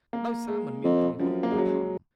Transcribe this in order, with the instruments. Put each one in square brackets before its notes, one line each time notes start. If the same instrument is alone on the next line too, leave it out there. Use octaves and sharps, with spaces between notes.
[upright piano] A#3
G#3
[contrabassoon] F2
[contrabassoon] F#2 [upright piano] F3
[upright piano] A#3
G#3
F#3
G#3